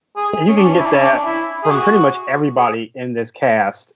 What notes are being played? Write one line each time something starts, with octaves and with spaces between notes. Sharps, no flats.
G#4
C#4
D4
C#4
E4
D4
C#4
D4
E4
G#4
F#4
G#4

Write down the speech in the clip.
You can get that from pretty much everybody in this cast.